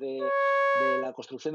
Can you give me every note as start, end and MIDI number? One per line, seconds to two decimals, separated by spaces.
0.22 1.06 73